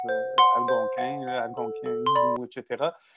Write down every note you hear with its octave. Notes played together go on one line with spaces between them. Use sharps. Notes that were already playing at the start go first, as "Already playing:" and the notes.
Already playing: F#5
C5
F#5 C6
C5
F#5
F#5
A4
A4
C6
D5 B5